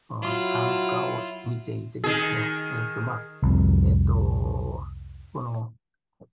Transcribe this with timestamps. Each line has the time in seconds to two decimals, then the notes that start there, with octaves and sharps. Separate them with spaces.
0.22 F#3 E4 F4
2.04 D#3 G#4
3.43 C2 F2